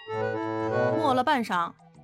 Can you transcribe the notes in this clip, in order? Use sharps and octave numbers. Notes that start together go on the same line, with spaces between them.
A2 A4
B4
E4 A4
A2
B2 F#4 B4
E4 A4
B2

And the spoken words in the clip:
默了半晌，